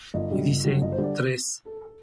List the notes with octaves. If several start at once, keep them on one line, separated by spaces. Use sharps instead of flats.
G1 D#5
F#2 D3 G3
G1
F#2 D3 G3
G1 D#5
C5
D3 G3
D5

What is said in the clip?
y dice tres,